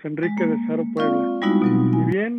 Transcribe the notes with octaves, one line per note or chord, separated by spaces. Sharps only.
G#3
A#3
C4 F4 D5 F5 C#6
G3 G#3 B3 D#4 E4 F#4
B2 F#3 C4
G#5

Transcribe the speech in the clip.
Enrique de Saro Puebla. Y bien,